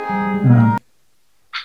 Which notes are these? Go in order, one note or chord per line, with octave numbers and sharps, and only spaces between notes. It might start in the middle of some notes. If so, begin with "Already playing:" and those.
Already playing: C4 D#4 G#4
G3
G3
G#3
A#3 D#4 A#4